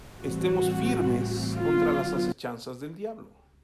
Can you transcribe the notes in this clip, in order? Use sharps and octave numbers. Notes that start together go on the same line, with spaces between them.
A2 E3 G3 C4 F#4
D3 F#3 B3 F4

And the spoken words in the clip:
estemos firmes contra las acechanzas del diablo.